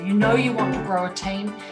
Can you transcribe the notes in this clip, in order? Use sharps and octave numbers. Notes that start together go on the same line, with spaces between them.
C#3 G3 B3 C4 C#5
C#3 C4 F#4 A4
D2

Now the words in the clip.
You know you want to grow a team